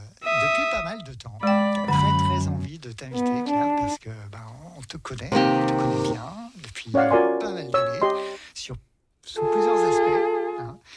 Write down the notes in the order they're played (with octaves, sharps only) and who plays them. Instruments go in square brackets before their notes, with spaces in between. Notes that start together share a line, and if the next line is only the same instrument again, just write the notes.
[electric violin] E5 D#6
[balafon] G#3 G5 [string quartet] D5 B5
[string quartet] F#2 [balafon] D3 F#5 [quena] B5
[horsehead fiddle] B3
D4
[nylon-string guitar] C3 D#3 A#3 G4
[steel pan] C#4 C#5 D5 F5 F#5
F4 F#4 A#4 D5 G#5 C6
C#5 E6
G4 D#5 C6
[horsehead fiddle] F4 G#4 [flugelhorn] A4